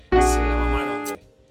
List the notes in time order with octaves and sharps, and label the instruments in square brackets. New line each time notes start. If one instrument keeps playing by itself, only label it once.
[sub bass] A#1 [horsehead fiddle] D4 G#4 [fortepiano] F#4 F#5